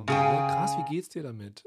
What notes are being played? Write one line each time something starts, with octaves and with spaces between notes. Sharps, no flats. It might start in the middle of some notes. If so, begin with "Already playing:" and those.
C#3 G#4 G5